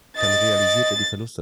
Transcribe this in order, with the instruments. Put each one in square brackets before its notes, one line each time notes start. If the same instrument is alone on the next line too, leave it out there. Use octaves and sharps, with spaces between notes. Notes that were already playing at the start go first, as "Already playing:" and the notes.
[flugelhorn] D#5 [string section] A6